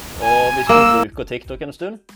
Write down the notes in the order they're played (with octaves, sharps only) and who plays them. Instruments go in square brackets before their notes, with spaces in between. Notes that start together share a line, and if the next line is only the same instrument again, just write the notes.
[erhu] G#5
[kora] A#3 [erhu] E6